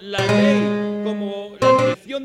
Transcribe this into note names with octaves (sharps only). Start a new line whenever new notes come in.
G3
G#3
C4
D4